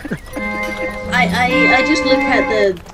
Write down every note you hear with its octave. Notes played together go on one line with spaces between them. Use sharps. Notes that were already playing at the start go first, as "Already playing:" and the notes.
G#3 C5
F2
D4 C5
C#4 C5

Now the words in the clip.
I, I, I just look at the.